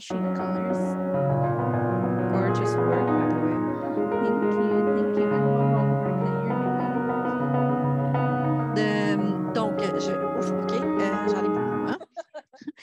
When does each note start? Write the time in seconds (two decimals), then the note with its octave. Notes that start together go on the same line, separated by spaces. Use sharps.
0.10 F#3
0.24 C#4
0.39 F#3
0.55 C#4
0.70 F#3
0.85 C#4
0.99 C#4
1.14 C#3
1.30 A#2
1.44 A#2
1.59 B3
1.73 A#2
1.89 F#3
2.03 B3
2.19 F#3
2.33 A#2
2.48 G#4
2.63 G#4
2.78 B3
2.92 B3
3.07 D#4
3.22 D#4
3.37 D#4
3.52 D#4
3.67 C#4
3.82 F4
3.97 G#3
4.12 A#4
4.27 G#3
4.42 G#3
4.57 F4
4.71 G#3
4.87 C#4
5.01 C#4
5.17 G#3
5.31 C#3
5.46 C#4
5.61 C#3
5.76 C#3
5.91 C#3
6.05 F#3
6.21 A#4
6.36 F#3
6.50 B3
6.66 F#4
6.80 B3
6.95 A#4
7.09 B3
7.25 B3
7.40 C#3
7.54 B3
7.69 C#3
7.84 C#3
7.99 C#3
8.14 B3
8.29 C#3
8.44 D#4
8.59 A#3
8.73 D#4
8.89 D#3
9.04 D#4
9.19 F#3
9.34 D#3
9.48 F#3
9.63 C#4
9.78 G#4
9.93 C#4
10.08 G#4
10.23 G#4
10.37 F#3
10.52 C#4
10.68 G#4
10.82 D#4
10.97 G#3
11.12 G#4
11.27 G#4
11.42 D#4
11.56 B2
11.72 D#4